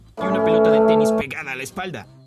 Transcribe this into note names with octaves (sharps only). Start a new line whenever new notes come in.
A2 E3 C#4
A3